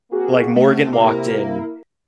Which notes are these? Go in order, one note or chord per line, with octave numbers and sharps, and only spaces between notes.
A#3 C4 F#4 G#4
C3 A3
A#3 E4 A#4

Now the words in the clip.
like Morgan walked in